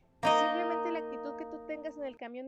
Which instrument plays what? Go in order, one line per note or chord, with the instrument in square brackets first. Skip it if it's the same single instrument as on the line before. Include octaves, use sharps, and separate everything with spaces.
[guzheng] A#3 D#4 D#5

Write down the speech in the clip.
y simplemente la actitud que tú tengas en el camión